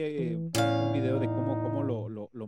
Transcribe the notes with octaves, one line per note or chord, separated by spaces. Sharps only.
E3
E2 A2 C#4 F5
D#4